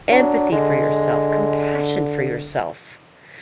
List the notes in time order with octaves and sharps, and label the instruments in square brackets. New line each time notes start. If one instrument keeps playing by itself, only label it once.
[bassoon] F#3 [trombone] D4
[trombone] D3 [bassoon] G#3